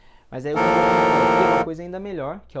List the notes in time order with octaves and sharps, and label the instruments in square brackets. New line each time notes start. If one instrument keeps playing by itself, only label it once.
[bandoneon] D#2 A2 F3 A#3 A4 A#4